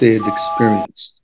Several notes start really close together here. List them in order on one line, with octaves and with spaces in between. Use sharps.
D6 G#5 E5